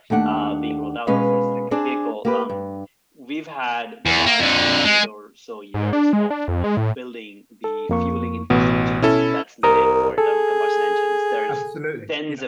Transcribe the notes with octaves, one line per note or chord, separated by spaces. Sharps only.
D#2 A3 D4 F#5
B2 G#3 C#4 B4 D#5 F5
C4 D4 G#4 D5
A#3 G4 B4
G2
E2
A#3
F2 D3
G#3
G#2
D4
G#3
D4
F2
G#3
A2
A4
F2 A#3 C#6
A1 B2 B3
B2 C#4 E4 A4
C2 A#4 A#5 D#6
G#4 A4